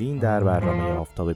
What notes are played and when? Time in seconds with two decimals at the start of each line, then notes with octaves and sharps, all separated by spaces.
0.18 G#2
0.61 F3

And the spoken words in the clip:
این در برنامه آفتاب